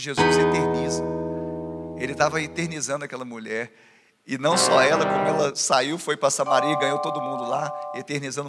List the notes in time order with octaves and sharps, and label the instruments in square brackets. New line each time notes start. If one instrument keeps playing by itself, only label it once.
[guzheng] E2 B3 D#4 B5
[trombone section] C2 G#2 C3 G3 F#4 C5
E2 C3 D#3 G3
[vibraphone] D5 F#5 G5 C6 D6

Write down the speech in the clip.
Jesus eternizam. Ele estava eternizando aquela mulher. E não só ela, como ela saiu, foi para Samaria e ganhou todo mundo lá, eternizando